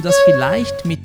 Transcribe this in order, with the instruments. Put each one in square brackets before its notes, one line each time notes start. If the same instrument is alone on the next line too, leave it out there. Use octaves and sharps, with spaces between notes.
[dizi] C#5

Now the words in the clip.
das vielleicht mit